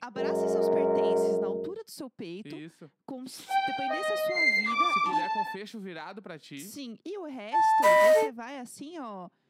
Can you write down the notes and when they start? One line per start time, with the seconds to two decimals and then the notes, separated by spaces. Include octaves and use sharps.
0.17 F#2 G#3 A#4
3.49 G5
3.91 D#5
4.34 C7
4.72 D6
5.14 A5
7.53 A5
7.84 D#5 B5
8.15 A4